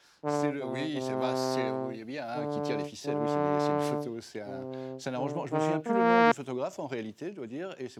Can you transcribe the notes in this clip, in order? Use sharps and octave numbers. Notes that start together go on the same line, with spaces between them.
D3
C3
C3
D3
D3
C3
D3
D#3
A#3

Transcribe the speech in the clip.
C'est le, oui, c'est bah, oui, bien hein, qui tire les ficelles. Oui, c'est une photo, c'est un, un, arrangement. Je me souviens plus le nom du photographe en réalité, je dois dire, et c'est